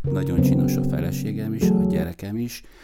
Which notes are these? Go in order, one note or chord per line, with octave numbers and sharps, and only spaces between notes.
C#3 A#4
C#3 F#3 B3 C4
E3 F#3 A3 F#4 G#4 A4